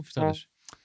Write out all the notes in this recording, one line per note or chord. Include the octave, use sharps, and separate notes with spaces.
D#3